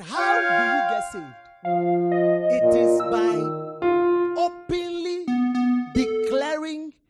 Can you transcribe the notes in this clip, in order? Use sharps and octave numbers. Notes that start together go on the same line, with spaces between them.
F4 C#5 F5 G5
F3 F5
D#5
A#2
F4 E6
D#3
F4
B3
B3
A4